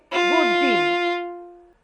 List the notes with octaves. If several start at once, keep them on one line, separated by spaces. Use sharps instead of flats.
F4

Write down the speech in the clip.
vos dîmes,